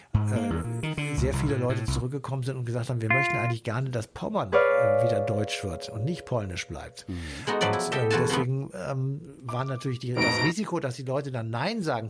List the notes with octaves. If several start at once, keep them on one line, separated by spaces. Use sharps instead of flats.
G#2
A#3
E2
A#2
D#3
D3
C#2
C2
A2
A2
C2
F4
G#4 B4 C#5 D5 F5
G#3 B3 D#4 F#4
F3 F#3 B4 D5
E4
G4 A4 D#5 E5
E2 F4 F#4 G#5 A5
C3 F3 A3 B3
D6
F2 G#2 B2 A3 A#5 A#6 D7